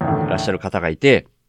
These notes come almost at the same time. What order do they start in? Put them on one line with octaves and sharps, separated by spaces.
E2 D#3 A2 D3